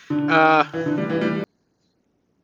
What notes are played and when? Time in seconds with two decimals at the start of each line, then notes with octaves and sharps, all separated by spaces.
0.10 D3
0.73 E3
0.86 D3
0.98 G3
1.10 E3
1.21 G3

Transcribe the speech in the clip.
Uh,